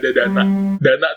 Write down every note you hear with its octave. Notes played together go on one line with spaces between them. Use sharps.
G3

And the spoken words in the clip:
ada Dana. Dana